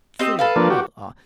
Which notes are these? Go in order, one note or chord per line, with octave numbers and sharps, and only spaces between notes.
C4 G4 D#5
A4 B4 F5
F3 A#3 D4
F#4 G4